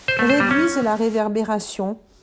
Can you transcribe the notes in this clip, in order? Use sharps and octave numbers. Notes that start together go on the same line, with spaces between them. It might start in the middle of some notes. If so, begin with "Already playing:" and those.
C5
A3
C5
G3
C#4